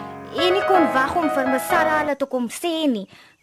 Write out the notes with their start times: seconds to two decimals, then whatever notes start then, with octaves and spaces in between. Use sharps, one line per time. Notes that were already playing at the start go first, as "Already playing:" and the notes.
Already playing: F#2 C#3 G#3
0.38 C#5 E5
0.50 D#5 F#5
0.61 D#5 F#5
0.74 A2 E3 C4 D#4 E5 G#5
1.22 D#5 F#5
1.46 E5 G#5
1.70 E2 C3 E3 A3 C4 D#5 F#5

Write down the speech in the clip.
En nie kon wag om vir my Sarah hulle te kom sê nie.